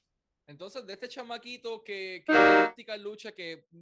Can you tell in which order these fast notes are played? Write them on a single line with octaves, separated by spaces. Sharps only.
D#4 F#3 A#3 G3